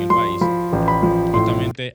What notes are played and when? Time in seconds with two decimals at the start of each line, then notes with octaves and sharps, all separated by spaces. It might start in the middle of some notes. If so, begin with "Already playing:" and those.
Already playing: F3
0.10 F3 C6
0.41 F3 B5
0.73 A1
0.88 B5
1.03 F3
1.34 A2 C6